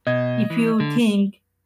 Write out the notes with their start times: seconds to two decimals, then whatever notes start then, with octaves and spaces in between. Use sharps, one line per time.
0.07 B2 D#5 G#6
0.50 E3
0.80 D3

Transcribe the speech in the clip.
if you think